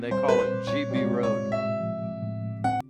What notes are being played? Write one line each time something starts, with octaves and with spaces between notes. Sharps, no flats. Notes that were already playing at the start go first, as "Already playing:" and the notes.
Already playing: A#2 C4
G3 C5
B4
C5
A#2
C#5
G#3 C#5
C#5
A2
E5
F3
A2
C4 F#5